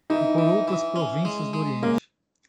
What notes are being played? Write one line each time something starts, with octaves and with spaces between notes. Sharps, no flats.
E3 D#4
E3
E3
C#4
G#3
G#3
C#3 A#3